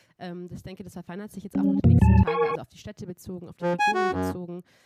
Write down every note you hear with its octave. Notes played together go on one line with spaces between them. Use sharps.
G3 C#4
F#2 B2 E3 A#3
D#2 A2 F#3 G3 A5
A#4 G#5 C#6
F3
G#5
F#4
F#2